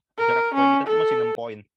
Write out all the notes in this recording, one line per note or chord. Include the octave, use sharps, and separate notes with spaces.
A#4
C#4
A4